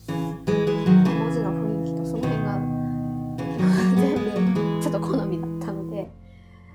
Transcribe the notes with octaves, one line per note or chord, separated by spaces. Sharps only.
C#3 E3
E3 G#3
E3 G#3
D#3 F#3
C#3 E3
B2 D#3
C#3 E3
D#3 F#3
F#3 A#3
G#3 B3
G#3 B3
F#3 A#3
A#3
E3 G#3